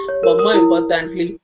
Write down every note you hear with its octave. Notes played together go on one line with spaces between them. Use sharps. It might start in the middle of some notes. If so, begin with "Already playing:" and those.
Already playing: G4
C#5
A#4
A#4 D#6
E4